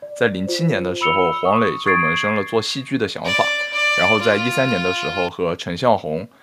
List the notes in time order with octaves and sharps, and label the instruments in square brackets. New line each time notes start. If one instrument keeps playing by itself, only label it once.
[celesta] D5
F4 C5
B5 E6 C#7 F7 G7
C#6 D#6
C#6 D#6 G#6 A6 C7 D7
[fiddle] D5
D5
F4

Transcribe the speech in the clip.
在零七年的时候，黄磊就萌生了做戏剧的想法，然后在一三年的时候，和陈向红、